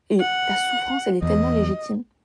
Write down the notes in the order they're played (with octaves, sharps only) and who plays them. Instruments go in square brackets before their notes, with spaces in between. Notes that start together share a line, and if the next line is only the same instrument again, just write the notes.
[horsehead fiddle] F#5
[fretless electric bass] E2 [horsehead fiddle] D#5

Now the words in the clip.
Et ta souffrance, elle est tellement légitime.